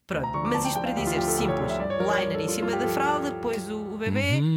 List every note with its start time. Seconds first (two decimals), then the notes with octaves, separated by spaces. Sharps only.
0.13 D2
0.23 A#5
0.34 D3 F3 C#6
0.45 D6
0.54 D2 A5
0.65 G5
0.76 D3 F3 G5
0.85 F5
0.96 D2 G4
1.07 F4
1.17 D3 F3 G4
1.28 A4
1.38 D2 G4
1.48 C#5
1.59 D3 F3 G4
1.69 E5
1.80 G2 D5
1.90 C#5
2.00 F3 A#4
2.11 C#5
2.21 G2
2.34 A4
2.42 F3
2.48 F4
2.62 G2 F4
2.73 G4
2.83 F3 A4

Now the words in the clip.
Pronto, mas isto para dizer simples: liner em cima da fralda, pões o, o bebê,